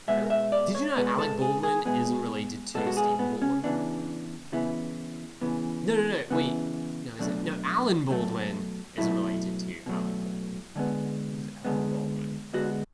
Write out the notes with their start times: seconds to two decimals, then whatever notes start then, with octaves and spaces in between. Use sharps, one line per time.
0.08 B2 G#3 B3 E5
0.30 E5
0.52 D5
0.75 C#5
0.97 B2 G#3 B3 B4
1.19 A4
1.42 G#4
1.63 G#4
1.86 B2 G#3 B3 G#4
2.74 B2 G#3 B3 A4
2.87 F#4
2.97 G#4
3.19 B3
3.42 C#4
3.64 C#3 E3 B3 D4
4.52 C#3 E3 B3 E4
5.41 C#3 E3 B3
6.30 C#3 E3 B3
7.19 B2 F#3 A3 D4
8.08 B2 F#3 A3
8.97 B2 F#3 A3 E4
9.86 B2 F#3 A3
10.75 D3 G#3 B3
11.65 D3 G#3 B3
12.53 D3 G#3 B3 F#4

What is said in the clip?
really Did you know Alec Baldwin isn't related to Stephen Baldwin? No, no, no. Wait. No, is it? No, Alan Baldwin isn't related to Alec Baldwin. who's Alan Baldwin?